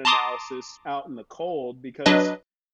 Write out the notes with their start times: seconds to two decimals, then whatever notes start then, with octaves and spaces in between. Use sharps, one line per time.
0.05 A5 A#5 C6 D6 D#6
2.06 F#3 D4 B4 D#5